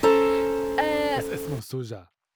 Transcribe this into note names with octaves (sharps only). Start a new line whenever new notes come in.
C#4 A4 C5 A#5